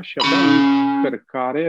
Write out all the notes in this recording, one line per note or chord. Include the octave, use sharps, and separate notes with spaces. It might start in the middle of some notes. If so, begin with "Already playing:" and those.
C#4 B5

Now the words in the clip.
și acea încărcare